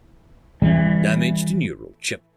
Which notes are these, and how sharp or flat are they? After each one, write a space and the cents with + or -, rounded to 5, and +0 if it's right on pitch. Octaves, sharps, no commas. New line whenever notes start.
E3 +0 G3 +30 C4 +30